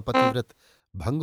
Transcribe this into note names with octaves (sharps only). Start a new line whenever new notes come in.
C4